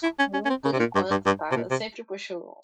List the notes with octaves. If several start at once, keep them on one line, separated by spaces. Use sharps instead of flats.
E4
C#4
C#4
C#4
C4
C#3
C3
A#2
G2
G2
G2
C3
A#2
C3